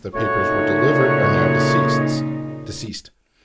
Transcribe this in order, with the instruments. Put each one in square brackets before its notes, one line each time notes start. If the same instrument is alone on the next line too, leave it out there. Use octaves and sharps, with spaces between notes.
[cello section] A#2 C#3 D#4 [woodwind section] A3 F#4 C#5